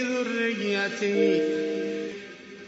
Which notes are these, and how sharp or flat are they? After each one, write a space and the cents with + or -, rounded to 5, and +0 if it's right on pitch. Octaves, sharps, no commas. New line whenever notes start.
D#4 +0 A#4 +0 E5 +0